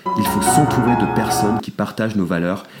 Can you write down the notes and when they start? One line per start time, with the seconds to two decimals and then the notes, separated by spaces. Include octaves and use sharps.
0.05 F#3 B5
0.25 C#2 A#5
0.46 B2 F#5
0.68 C#2
0.87 B2 G#5
1.09 E1
1.29 E2 F#5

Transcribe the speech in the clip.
il faut s'entourer de personnes qui partagent nos valeurs